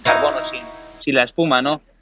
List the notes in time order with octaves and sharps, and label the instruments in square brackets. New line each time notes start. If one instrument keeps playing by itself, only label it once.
[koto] D#4 E4 F#4 F5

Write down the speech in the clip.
carbono, sin, sin la espuma, ¿no?